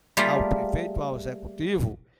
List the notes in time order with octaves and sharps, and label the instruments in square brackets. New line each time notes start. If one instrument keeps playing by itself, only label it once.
[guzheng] G3 A3 A#3 F4 G#4 D5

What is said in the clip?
ao prefeito, ao executivo,